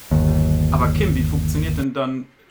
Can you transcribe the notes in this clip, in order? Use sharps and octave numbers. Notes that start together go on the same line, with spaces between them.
G1 D#2